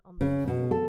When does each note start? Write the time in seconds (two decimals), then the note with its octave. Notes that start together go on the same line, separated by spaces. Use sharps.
0.21 C#3
0.48 B2
0.71 A4